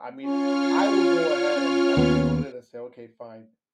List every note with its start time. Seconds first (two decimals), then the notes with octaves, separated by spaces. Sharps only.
0.21 C#4 F4 C#5 F6
1.56 C#4
1.97 D#2 B3